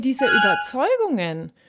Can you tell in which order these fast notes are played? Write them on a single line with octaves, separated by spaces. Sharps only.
G#5 F#6 F6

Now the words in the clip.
dieser Überzeugungen